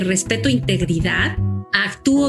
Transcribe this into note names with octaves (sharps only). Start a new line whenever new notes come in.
G#2
C3
C3
C#3
C3
A#2
G2
G2